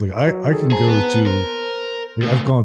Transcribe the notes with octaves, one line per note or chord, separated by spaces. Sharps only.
F#3
D#3 G#4 A4
G#4 C5 A5 A#5
B3
A#4 C5
A2 C#3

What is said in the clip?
Like I, I can go to, like I've gone